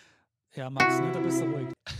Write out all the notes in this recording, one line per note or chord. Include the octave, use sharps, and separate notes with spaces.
C3 E4 F#4